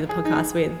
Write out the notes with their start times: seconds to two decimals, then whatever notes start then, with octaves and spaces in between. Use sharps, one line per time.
0.09 G#4
0.25 D#4